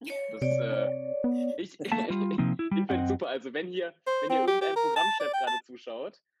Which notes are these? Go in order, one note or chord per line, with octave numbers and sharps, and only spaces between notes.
C#5
C3 C#5 D5
B3
A3 A#3 E5 A5
G3 F4
C3 F3 A#3 C4 D#4
E4
G3
F#2 C4 D#5 F#5
C5
C4
G4
G4
A#4
A5
D5
G5
A5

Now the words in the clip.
Das, äh, ich ich finde es super. Also wenn hier, wenn hier irgendein Programmchef gerade zuschaut,